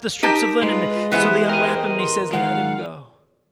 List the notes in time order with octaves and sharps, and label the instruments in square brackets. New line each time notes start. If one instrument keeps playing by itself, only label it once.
[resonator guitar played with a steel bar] D#4 G4 A5 [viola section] A#4 [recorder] B6
[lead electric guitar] G#3 [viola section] F4 B4 [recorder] D#5
[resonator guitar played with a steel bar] E3 B3 E4 [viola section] G4 G#4 C5
[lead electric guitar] A#4 D#5 [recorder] G5
[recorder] C6
[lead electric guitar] D#3 G#3 [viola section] F4 F5 [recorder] F#5